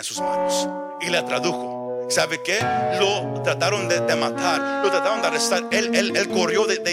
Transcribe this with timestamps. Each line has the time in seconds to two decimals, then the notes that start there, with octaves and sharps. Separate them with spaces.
0.16 F#3 D4
1.06 B2
1.87 B4
2.61 B2 A3
3.20 C#3
3.74 A#2
4.35 C#4
5.15 A#3
5.71 A#3
6.09 F4
6.30 A3